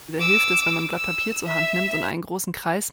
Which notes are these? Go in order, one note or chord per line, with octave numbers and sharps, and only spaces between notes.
D6 E6
E6
E5